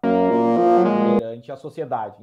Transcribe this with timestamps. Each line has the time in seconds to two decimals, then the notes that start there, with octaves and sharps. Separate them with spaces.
0.03 F#2 A#3
0.30 A#2
0.58 F3
0.77 F#3
0.85 A#2 G#3